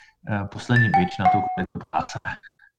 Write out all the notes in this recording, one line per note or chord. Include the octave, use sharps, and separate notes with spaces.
A6
G5
F#5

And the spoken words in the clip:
eh, poslední bič na tu kvalitu práce.